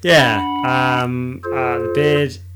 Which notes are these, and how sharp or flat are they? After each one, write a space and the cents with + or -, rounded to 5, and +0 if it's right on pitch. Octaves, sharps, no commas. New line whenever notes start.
D4 -30 F#5 +0 B5 -10
F4 +0 A4 -45 C5 +5